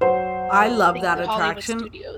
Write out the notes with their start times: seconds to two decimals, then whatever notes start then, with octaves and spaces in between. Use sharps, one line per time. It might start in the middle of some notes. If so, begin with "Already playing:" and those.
0.01 F#3 C5
0.61 A#3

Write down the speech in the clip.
I love that attraction.